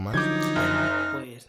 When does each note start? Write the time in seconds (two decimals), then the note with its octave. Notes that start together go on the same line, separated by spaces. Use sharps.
0.14 D3 F3 F#3 D#4 D6 G6 G#6
0.56 F#1 F6